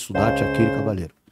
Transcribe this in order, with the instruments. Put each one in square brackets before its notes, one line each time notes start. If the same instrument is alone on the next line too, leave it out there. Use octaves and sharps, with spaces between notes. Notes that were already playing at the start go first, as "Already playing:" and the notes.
[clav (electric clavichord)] C#2 F5 A5 [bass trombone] C#3 [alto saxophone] C5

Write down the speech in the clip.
Sudate, Aquele Cavaleiro.